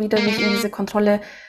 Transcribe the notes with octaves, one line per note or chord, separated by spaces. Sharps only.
A#3
A3
A#3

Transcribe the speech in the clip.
wieder, wie ich in diese Kontrolle